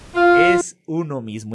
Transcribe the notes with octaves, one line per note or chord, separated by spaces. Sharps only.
F4